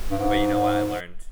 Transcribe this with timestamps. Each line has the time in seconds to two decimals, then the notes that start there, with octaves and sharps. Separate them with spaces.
0.10 G2
0.19 G#2
0.53 G#2